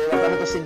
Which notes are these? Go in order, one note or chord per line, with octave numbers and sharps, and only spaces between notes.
C#4 F#4 A#4 C#5